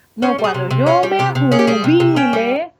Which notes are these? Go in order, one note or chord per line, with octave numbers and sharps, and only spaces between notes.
C#4 C5
G3
G#4
C3
C3
C#4 F4
G3
C3 G4
C3
C#4 G#4
G4
G3 G#4
C3
C3
C#4 G5
G3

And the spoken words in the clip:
no, cuando yo me jubile,